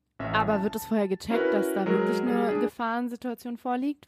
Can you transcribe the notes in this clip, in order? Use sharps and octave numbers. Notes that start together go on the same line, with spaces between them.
A1 C#4 E5
A5
C#4 E4 F#4 A#4 B4
F#3 G#3 A#4
G3 G#4
D4 G#4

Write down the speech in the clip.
Aber wird es vorher gecheckt, dass da wirklich eine Gefahrensituation vorliegt?